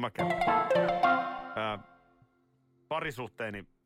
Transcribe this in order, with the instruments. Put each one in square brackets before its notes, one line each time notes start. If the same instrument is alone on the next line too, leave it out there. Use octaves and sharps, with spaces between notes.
[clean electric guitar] F3 [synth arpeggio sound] F5
[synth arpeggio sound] E5
F5
[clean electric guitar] A#3 E4 A4
[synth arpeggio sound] C5
[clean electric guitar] F3 [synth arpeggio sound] D5
[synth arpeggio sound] F5
[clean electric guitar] C4 F4 [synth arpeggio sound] F5